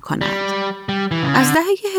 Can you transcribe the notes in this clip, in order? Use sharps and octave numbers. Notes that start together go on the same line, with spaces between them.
G3
G3
E3
C#3
D3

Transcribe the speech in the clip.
کنند. از دهه